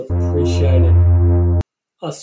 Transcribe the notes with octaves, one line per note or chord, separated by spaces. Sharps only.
F2
E2
F2
F2
F2